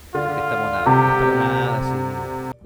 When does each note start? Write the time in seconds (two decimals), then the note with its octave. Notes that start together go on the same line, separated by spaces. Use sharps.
0.14 D3 F4
0.86 C3 G4